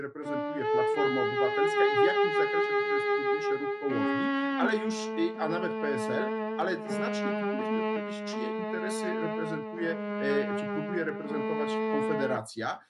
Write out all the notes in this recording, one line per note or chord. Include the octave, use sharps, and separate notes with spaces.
D4
A4
G#4
C#4
A3
A3
G#3
A3
G#3
A3
G#3
A3